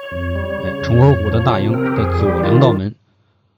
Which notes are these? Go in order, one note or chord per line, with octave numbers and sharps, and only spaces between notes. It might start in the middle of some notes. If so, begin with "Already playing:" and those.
Already playing: C#5
F2
G3
C#3
F2
F2
F3
C3
C4 A#4
G4
F2 G#4
G3 G4
D#3 F4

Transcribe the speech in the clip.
哎，崇侯虎的大营的左粮道门